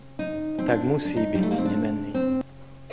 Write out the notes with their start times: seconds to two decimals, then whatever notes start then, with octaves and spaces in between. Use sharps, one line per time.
0.19 D#4
0.58 C4
0.68 D4
1.05 D4
1.16 D#4
1.35 G3
1.43 A3
1.51 A#3
1.58 C4
1.65 D4
2.14 C4